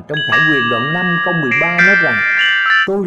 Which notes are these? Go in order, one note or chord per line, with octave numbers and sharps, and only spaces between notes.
G#6 F#7
D6 G#6 A#6 F7
A#6 C7 D7 E7
F6 G6 A6 B6 C7 D7
A6 F7 F#7
E6 A6